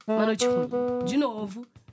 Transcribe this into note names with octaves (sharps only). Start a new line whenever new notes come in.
A3
B3
B3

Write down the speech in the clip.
Uma noite ruim. De novo,